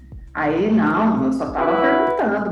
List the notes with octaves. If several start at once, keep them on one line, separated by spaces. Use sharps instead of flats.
E4 F#4 B4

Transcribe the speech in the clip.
Aí, não, eu só estava perguntando,